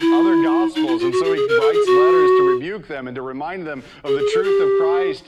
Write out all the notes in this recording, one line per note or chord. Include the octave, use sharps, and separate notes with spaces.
E4
D#4
E4
F4
F#4
G4
G#4
A#4
A4
G#4
F#4
G#4
G#4
A4
G4